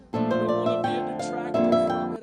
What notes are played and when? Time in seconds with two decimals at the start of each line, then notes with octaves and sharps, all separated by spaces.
0.13 A#2 F3 A3 D4 A4
0.31 C5
0.49 D5
0.66 E5
0.84 F2 D3 F3 A3 G5
1.19 F5
1.54 F2 D3 G3 A#3 E5
1.72 E5
1.89 G5